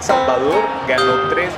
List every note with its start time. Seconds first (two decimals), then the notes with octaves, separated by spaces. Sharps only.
0.09 A3 C4 B4 B5
0.51 A3 C#4 G#5 A#5
0.98 G4 C5 F5 D#6 G6 G7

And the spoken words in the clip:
Salvador ganó tres